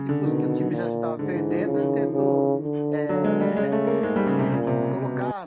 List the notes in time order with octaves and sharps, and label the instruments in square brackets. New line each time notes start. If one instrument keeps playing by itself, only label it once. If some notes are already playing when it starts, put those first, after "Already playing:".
Already playing: [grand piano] C#3
D3
[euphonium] B2 [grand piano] D#3
[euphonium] A#2
[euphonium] G#2 [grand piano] D3
[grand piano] E3
F3
[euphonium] C#3 [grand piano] F3
[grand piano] D#3
E3
F3
[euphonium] C#3 [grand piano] F3
[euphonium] D3
[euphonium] D3 [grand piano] F#3
[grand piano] G#3
G3
[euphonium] C#3 [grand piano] G#3
[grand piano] A3
A#3
[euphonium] G#2 [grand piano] G#3
[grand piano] G3
C#3
C3
[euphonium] A#2 [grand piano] C#3
[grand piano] C3
C#3
[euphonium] B2